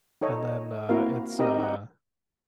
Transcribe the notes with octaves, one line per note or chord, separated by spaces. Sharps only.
D#4 A4 C#5 D#5
A#3 C4 E4 F#4 A#4 F5
C4 D#4 G4 A#4 D#5
D#4 F#5